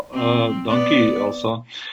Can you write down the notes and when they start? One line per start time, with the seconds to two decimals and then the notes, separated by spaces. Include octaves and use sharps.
0.13 C4
0.66 B3 D5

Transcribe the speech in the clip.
uh dankie Elsa.